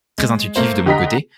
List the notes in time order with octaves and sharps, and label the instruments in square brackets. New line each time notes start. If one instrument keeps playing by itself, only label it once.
[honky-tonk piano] G#3
A3 A#3 C5
D3 G4 D#5 A#5 B6